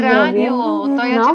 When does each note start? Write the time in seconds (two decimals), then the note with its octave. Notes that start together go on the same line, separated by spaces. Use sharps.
0.07 B3
0.35 B3
0.64 D#4
0.82 C#4
1.01 C4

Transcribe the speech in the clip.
zrobię. to ja no, cię